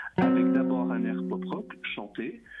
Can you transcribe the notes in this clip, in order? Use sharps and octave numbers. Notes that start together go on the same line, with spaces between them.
F#3 C4